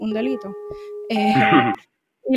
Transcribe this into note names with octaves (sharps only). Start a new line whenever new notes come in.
G#4
G5
F#4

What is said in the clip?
un delito. y